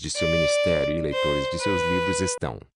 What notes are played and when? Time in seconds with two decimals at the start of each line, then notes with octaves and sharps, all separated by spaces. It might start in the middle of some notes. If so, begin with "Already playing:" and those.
0.16 D5
1.12 C5
1.60 B4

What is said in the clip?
de seu ministério e leitores de seus livros estão,